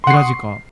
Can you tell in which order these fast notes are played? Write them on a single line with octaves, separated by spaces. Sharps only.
C6 F#5 C7 C#6 D#6